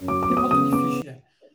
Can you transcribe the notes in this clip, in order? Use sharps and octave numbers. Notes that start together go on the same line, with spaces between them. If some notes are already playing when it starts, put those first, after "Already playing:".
Already playing: F#2
F#3 D6
D6
B3
D#6
C#3 D#6
B3 D6